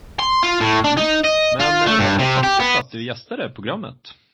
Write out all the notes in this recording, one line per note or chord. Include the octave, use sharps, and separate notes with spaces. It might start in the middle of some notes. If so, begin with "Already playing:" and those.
C6
F4
A2
D4
D#4
D#5
F4
A3
G2
C3
G4
B3